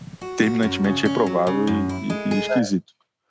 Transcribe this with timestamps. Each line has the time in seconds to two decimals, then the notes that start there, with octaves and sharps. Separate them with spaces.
0.21 F#4
0.42 F#4
0.63 F#2
0.84 C#3
1.05 C#4
1.26 F#3
1.47 C#3
1.67 F#2
1.89 E4
2.10 G#3
2.31 G#4